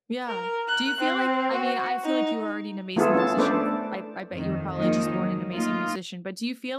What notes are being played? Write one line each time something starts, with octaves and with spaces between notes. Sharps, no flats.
A#4
F#6
C4
F#4
D#4
A3 B3 E4 F4 G#4 A4
C#4 A5
A3 D4 A4 B4 C5 D5
F2 D#3
D#3 F3 G#3 A#3 D#4
F#3
A3 A#3 D#4 F4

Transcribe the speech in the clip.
Yeah. Do you feel like, I mean, I feel like you were already an amazing musician. I, I bet you were probably just born an amazing musician, but do you feel